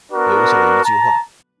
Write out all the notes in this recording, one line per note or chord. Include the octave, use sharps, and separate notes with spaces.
B3 D4 F#4 A#4
A5 A#5